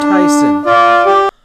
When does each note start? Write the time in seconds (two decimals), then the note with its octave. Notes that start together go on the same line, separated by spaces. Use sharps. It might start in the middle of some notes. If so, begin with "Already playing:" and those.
Already playing: D4
0.66 F4 D5
1.06 G4